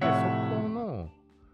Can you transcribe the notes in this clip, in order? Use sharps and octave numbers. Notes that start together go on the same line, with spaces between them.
F2 A2 C3 C#5 E5 F#5